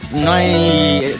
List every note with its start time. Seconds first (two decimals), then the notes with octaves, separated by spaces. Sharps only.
0.14 F#5
0.23 F#2 B4 E5
0.38 D5 F#5
0.46 D4
0.53 B4 E5
0.62 D5
0.68 F#3 B4 E5
0.81 E5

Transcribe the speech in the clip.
No hay